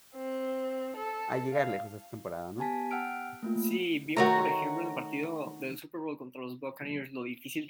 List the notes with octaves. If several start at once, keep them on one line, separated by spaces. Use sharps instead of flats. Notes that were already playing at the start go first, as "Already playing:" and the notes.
C4
A4
F5
B3 G4 G#5 A5 B6
F#5 G5 E6 F6 D7
A3 A#3 F4
D#3 A3 F#4 C#5 A#5